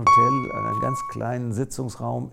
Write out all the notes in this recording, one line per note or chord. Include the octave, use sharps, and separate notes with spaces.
C#6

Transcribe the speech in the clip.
Hotel, in einem ganz kleinen Sitzungsraum,